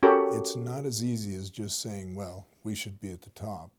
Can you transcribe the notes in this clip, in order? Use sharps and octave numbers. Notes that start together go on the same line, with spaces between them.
C#4 F#4 G4 A4 A#4 B5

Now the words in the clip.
it's not as easy as just saying, well, we should be at the top.